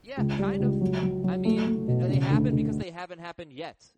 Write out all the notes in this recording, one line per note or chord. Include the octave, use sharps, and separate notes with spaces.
C#2
G3
C#2
F#3
F#3
F#3
A3
A3
B2
C#3
D2
D2